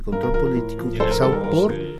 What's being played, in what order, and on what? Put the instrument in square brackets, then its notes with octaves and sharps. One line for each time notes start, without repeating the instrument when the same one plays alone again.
[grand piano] G2 A#4
A#4
F3 A#4
A#4
A2
F3
F2 A4 C5
A#4
D#3 G3 A4
A#4
G2 A#4
D3 F3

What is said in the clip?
control político utilizado por